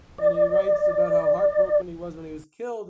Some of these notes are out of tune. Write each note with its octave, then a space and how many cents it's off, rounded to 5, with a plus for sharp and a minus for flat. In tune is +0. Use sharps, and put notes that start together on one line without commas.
D5 +20